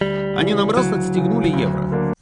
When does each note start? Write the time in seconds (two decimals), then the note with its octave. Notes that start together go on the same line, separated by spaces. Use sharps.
0.01 D2 G3
0.39 C#3 E3
0.76 D2 F#3
1.14 C#3 E3
1.53 D2
1.91 D3 A#3 D4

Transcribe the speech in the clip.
Они нам раз отстегнули евро.